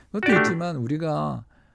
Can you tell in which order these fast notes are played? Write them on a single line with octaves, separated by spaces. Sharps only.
F#4 D5 G4 D4 A3